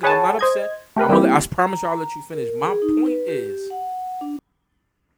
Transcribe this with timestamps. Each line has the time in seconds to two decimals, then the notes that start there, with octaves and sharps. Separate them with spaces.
0.03 G#4 B4 C#5 F#5 G#5 A5
0.39 C5 D#5 G#6
0.96 A3 G4 A#4 B4
1.09 G3 A#3 C4 E4 G4
1.62 A#5
2.33 A#4
2.65 G#4
2.82 D#4
3.06 B4
3.28 G4
3.70 F#5
4.21 D4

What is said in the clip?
because I'm not upset. I'm gonna. Let, I promise you, I'll let you finish. My point is,